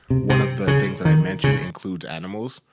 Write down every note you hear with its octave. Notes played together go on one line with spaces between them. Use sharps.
C3
C3
C#3
D#3
C#3